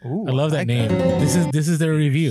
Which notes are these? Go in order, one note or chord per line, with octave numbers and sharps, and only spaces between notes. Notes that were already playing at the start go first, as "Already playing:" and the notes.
C#4
F#3
C4
B3
D4